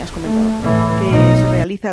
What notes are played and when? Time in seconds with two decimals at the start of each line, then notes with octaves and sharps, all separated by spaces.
0.24 A3
0.63 A2 E3
1.08 B1 D#4